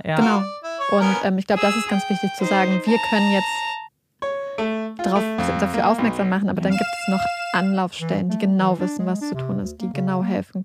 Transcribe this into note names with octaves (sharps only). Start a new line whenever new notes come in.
F4 F#4 A#4
D5
E4
C#5
B3 C#4 A#4
G#4 E6
G5
D#4 C5
A5 A#5
C#5
A3
F4
A3
F2
A#3
B1
F5 E7
E3
A3
E3
D4
G#3
D4
C3
D2
A#3
C#3
A#3